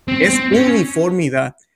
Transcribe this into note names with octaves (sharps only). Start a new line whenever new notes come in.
C4
C4
C#4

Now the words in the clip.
es uniformidad.